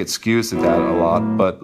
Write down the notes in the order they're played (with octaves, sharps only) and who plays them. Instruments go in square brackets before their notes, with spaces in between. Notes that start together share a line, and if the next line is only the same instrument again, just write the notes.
[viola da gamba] F#2 F#3 B3 [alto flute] E4
[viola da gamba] A2 [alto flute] A#3